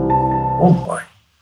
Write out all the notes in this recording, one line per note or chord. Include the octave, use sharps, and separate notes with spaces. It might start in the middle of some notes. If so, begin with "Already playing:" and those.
Already playing: C2 C3 E3
A5
A5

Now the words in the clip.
Um porre.